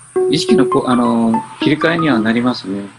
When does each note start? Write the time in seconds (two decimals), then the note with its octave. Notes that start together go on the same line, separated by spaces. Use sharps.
0.16 F#4
0.49 F#4
0.72 C6
0.92 D6
1.05 B5
1.34 A5
1.62 D#4
1.82 D6
1.99 D#6
2.12 E4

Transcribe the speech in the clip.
意識のこあの切り替えにはなりますね。